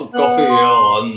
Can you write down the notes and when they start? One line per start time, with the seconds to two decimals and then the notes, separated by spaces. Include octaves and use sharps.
0.14 B3 F#6
0.50 C6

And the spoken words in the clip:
op café, ja, en